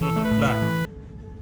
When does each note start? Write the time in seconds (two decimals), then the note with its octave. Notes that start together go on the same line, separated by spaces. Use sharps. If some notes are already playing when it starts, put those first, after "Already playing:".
0.01 E3 A4
0.16 A3
0.24 B4
0.31 A2
0.47 A2
0.62 E3